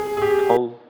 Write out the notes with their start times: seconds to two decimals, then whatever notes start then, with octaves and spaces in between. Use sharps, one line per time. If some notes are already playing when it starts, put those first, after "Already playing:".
Already playing: G#4
0.17 G#4
0.22 G4